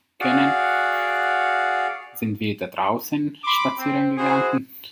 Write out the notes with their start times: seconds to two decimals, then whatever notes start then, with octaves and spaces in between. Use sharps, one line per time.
0.21 F#4 G#4 D5 F5 F#5
3.44 B5 C6 D6
3.78 C4
4.17 E4 F#4 G#4 C5